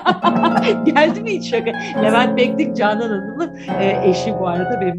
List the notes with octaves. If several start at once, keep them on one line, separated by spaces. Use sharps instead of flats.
A#2 F3 G#3 C4 D#4 E5
E5
F5
G5
G#5
D2 C#3 F3 A3 C4 G5
G#5
E2 C3 D#3 F#3 G5
F#5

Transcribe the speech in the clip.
Geldi mi hiç şaka? Levent Bektik Canan Hanım'ın e, eşi bu arada benim